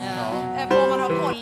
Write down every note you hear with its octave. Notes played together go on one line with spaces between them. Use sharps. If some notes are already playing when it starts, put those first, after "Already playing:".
Already playing: B2
F#3
G3 C5
E3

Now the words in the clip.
Ja. eh, på om man har koll.